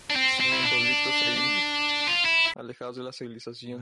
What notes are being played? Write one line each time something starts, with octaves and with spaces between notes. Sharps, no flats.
D4
C4
C4
E4
D4
F4
E4